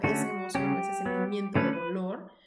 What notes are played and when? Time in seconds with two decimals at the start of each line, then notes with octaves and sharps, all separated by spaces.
0.04 D3 A3 C#4 F#4
0.55 C#3 F#3 C#4 G4
1.05 F#3 B3
1.55 D3 A3 C#4 B4
1.73 B4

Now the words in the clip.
esa emoción o ese sentimiento de dolor